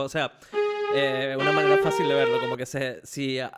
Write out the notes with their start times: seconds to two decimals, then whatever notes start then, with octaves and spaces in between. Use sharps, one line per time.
0.53 G#4
1.39 G4
1.83 A#4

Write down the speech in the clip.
O sea, eh, una manera fácil de verlo. Como que se, si